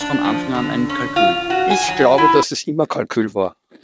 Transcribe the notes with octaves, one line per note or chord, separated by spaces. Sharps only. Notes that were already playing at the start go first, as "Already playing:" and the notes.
D4
F3
D3
C#4
F4
F#4
G#5
F#3
E4